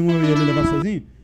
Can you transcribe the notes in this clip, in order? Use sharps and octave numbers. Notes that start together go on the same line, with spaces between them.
E4
D4
E4